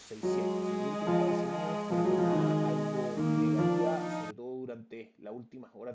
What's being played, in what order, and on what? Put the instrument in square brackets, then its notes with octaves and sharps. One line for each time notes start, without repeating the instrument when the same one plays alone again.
[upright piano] F#3 [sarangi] G#3
[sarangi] G#3
[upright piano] F3
[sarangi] G#3
[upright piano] F3 [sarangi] G#3
[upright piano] F#3
F3
D#3
[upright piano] D#3 [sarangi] A#3
[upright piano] D#3
[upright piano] F3 [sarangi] D4
[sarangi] D#4